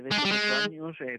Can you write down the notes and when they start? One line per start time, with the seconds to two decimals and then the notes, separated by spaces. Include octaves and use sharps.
0.12 G#3
0.18 D4
0.25 G3
0.32 G#3